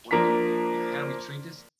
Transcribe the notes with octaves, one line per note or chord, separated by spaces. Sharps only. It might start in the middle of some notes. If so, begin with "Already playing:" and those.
F3 A#3 D4 A#5 B6